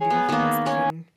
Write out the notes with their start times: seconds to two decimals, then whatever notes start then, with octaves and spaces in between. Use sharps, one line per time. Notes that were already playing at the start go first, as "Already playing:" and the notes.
Already playing: G#3 G#4 C#5
0.10 B3
0.29 D#3 A#3 B3
0.66 C#4